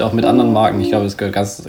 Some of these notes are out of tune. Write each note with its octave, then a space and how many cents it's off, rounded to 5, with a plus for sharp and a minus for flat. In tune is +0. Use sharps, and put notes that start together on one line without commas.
D4 -25 F4 +0